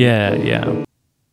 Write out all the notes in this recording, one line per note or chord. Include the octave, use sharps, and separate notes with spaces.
D3 E3 A#3 D#4 G#4 B4
A#3 D#4 G#4 B4